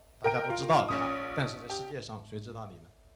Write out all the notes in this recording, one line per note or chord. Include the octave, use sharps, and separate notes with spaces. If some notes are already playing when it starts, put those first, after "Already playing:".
A#4 G5 D7
F4
A#1 C#4 D#6
G4